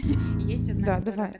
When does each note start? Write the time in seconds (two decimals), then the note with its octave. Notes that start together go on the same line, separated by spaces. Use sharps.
0.03 A1 E2 G#2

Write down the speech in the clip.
Есть одна, Да, давай.